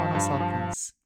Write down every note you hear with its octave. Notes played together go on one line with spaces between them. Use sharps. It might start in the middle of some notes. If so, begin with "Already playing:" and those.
Already playing: G2 F3
G2
F3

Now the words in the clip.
ao nosso alcance.